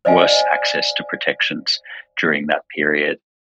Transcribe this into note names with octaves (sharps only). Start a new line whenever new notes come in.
C5 D5 D#5 F5 G#5